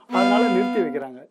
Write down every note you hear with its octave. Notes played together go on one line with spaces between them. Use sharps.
B3 F5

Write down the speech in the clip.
அதனால நிறுத்தி வைக்கிறாங்க.